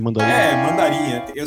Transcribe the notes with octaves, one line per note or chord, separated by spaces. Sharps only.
C#4 E4 D5 F5 G5